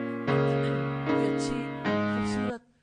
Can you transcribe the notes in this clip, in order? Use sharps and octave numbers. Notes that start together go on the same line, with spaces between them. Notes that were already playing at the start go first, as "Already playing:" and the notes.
Already playing: A#2 A#3 C#4
C#2 C#3 A#3 C#4
C#3 A#3 D#4
G#2 G#3 D#4